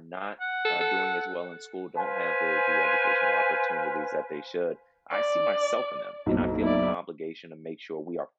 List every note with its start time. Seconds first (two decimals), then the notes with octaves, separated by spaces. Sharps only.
0.41 F#5
0.65 A4
0.81 A4
1.97 B4 C5 F5 G#5
5.11 D5
6.26 F#1 B1
6.62 E4 D5